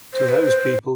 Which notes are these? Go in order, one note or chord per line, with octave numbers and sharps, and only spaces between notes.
C5
B4
C5